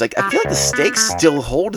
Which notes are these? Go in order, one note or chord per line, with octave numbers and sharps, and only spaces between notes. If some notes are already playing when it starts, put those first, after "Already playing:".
G3
C#5
C#2
B3
A3
F2
B4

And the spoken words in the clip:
Like, I feel like the stakes still hold.